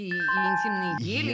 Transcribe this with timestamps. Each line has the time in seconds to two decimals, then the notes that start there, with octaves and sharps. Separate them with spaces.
0.11 A6
0.20 G6
0.28 C6
0.37 G#5
0.46 A5